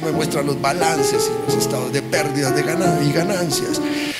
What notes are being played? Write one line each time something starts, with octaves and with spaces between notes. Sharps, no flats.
F#4
E2 C#3 F3 A3 F4
G4
G#4
A4
C3 E3 A3 G#4
G4
F#4
F4
E4
E2 C#3 F3 A3 F4
F4
F#4
D#4
D4